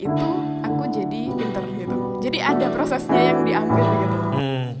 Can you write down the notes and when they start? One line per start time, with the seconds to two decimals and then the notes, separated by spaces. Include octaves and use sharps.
0.05 D3 A3 E4
0.65 D3 A3 E4
1.26 B2 G3 B3
1.87 B2 G3 B3
2.47 E3 A3 D4 F#4
3.09 E3 A3 D4 F#4
3.69 A2 E3 G3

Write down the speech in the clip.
itu aku jadi pinter gitu. Jadi ada prosesnya yang diambil gitu loh. Hmm.